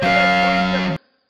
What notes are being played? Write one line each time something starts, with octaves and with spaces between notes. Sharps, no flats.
F#3 C#4 F5